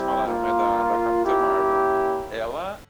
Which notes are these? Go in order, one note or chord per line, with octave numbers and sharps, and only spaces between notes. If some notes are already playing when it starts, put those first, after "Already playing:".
Already playing: G3 C4 E4 G4
A#3 F4
A#3 C#4 E4 G4